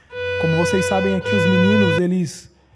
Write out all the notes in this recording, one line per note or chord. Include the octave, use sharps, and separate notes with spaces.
F#2 B4
G#2 B4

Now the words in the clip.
Como vocês sabem aqui, os meninos, eles,